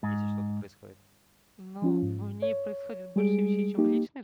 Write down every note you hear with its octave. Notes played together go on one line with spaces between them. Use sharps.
G#2
F3 C#4 F4
G#2
C#5
G3 G#3 G#4 D7
A#3 D#4 G4